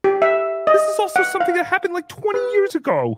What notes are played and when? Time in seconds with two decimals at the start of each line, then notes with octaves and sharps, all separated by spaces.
0.04 G4
0.22 E5
0.67 D#5
1.16 F#5
1.40 F5
2.34 B4